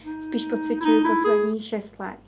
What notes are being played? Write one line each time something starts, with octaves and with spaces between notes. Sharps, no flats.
D#4
E4
D#4
E4
G#4